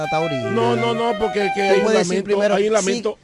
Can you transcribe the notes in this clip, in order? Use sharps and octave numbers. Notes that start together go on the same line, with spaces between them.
G5
E5
G4
F#4
F5
D#5
D#5
F#5
G5
G5
B4